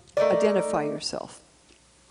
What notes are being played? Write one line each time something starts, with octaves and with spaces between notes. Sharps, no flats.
A3 D#4 A#4 D5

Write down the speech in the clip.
identify yourself?